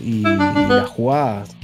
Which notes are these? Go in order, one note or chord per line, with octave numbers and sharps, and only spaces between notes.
E4
D4
D4
B3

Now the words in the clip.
y, las jugadas,